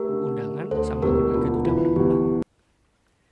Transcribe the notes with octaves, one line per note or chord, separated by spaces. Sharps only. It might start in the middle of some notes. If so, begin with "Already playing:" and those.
Already playing: A3 G4 A#4
D3
D4
D2 A4 C5
E1 G4 A#4
D3 F4
E3 F4
E2 G4